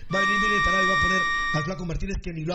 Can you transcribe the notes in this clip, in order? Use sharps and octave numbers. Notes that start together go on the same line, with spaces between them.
D6 A#6